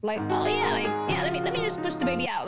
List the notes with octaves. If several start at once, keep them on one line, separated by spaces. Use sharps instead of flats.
G#1 G#2 D#3
F#4
G#4
G#1 G#2 D#3 A#4
G#4
C#2 C#3 F3 F#4
F4
F4
F#4
C#2 C#3 F3 F4
D#4
F#1 F3 F4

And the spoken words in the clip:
Like, oh yeah, like yeah, let me let me just push the baby out.